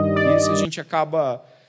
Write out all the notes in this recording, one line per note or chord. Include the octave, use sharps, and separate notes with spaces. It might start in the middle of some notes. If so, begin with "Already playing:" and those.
Already playing: G2 D#3 G3 D#5
D5